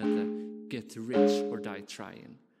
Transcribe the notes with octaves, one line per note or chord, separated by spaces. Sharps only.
A3 D4 G#4
G#3 D4 G#4 C#5